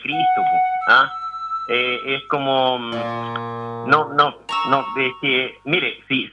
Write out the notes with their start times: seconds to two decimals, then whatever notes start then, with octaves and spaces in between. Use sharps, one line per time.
0.12 F#5
0.81 E6
2.92 A#2
4.49 A#5 C#6 E6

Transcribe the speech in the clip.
Cristo, ¿ah? Eh, es como, mm, no, no, no, es que, mire, si,